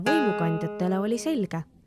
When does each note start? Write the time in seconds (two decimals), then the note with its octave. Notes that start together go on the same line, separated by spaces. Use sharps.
0.06 G#3